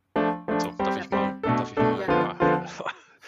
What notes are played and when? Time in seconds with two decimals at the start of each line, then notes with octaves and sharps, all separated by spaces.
0.16 F3 A3 D4
0.48 F3 A3 D4
0.79 G3 C4 G4
1.12 G3 C4 G4
1.43 B2 A3 D4 A4
1.77 B2 A3 D4 A4
2.08 D3 F3 B3 F4
2.40 D3 F3 B3 F4